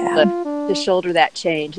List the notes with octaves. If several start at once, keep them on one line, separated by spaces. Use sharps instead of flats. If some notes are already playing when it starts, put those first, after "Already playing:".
Already playing: F4
D4